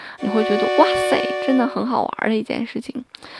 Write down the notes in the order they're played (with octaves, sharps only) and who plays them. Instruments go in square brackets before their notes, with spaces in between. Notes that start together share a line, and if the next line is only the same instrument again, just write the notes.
[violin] F#4 D5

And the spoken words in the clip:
你会觉得哇塞，真的很好玩的一件事情，